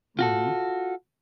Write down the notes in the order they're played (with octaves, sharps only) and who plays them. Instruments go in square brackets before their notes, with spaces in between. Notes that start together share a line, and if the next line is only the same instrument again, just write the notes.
[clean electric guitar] F4 F#4 A4